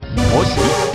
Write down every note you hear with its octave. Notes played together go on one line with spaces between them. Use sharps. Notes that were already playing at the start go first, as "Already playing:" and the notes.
B3 D5
G4 G#4 A#4 C#5 D5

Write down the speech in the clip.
婆媳、